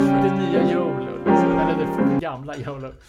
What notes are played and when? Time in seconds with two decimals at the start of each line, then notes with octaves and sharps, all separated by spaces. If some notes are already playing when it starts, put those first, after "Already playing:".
Already playing: C#3 G3 C#4 G4
0.54 G3 C4 F4
1.26 F3 G#3 C#4 G4 A#4
1.98 C#3 G#3 C4